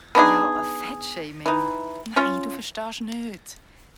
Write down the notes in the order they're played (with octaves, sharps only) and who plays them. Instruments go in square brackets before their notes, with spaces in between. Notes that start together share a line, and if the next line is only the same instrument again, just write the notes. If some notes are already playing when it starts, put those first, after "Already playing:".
[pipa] B3 D4 D#4 G#4
E3 D#4
C#4 F4